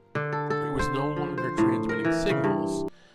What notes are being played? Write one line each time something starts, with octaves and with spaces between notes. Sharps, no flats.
D3
A4
A4
C5
F3
C5
A2
A#4
E3
C#3
G2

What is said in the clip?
it was no longer transmitting signals